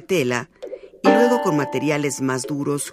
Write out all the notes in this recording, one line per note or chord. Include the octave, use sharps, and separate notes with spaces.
C4 D4 A#4